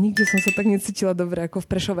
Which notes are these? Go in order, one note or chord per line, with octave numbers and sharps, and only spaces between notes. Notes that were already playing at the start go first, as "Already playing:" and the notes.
A6
B6
E7
E7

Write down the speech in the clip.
Nikde som sa tak necítila dobre ako v Prešove.